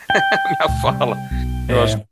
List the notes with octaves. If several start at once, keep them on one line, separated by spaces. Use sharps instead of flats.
G5
C#2 A#2
C3 G3
B1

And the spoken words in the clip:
Minha fala. Eu, é, acho...